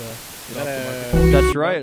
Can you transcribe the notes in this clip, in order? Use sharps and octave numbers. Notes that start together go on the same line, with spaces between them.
C2 E3 D#4 F#4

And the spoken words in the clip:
Uh, Is off that the a market. BC That's right.